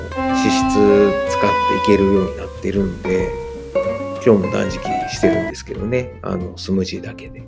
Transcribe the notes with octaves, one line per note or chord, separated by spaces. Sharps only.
C4
C#5
B4
A#4
C#5
C5
F#5
E4